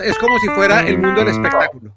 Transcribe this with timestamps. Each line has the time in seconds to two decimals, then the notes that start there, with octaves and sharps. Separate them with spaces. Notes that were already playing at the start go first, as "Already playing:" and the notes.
0.12 A4
0.28 B5
0.48 D4
0.71 E3
0.87 F2
1.04 C4
1.20 A2
1.44 C#4